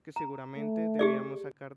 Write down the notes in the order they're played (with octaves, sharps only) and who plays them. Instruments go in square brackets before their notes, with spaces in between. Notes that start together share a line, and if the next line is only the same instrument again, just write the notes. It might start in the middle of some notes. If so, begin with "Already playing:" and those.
[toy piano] A#5
[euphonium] A3
[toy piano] G4 G#4 D5